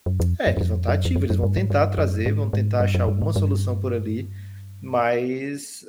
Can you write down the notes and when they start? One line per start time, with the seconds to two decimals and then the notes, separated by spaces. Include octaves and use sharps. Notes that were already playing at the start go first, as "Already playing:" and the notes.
0.06 F#2
0.20 F2
0.47 F#2
0.57 F#2
0.61 F2
0.88 F#2
1.05 F2
1.16 F#2
1.30 F#2
1.43 G2
1.57 G#2
1.70 G2
1.98 F#2
2.26 G#2
2.53 G#2
2.80 G2
2.94 F#2
3.08 G2
3.22 G#2
3.36 G2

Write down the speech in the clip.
É, eles vão estar ativos, eles vão tentar trazer, vão tentar achar alguma solução por ali, mas